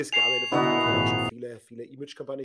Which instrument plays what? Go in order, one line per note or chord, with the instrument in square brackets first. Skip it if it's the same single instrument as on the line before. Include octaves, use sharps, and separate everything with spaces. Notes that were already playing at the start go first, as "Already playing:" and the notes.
[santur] G#5 C#6 [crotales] C7 F7
[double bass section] B2 D3 [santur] B3 D#4 F#4 [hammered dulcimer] E4 D#5
[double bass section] G#1 A#2 F3 [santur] G#4 B4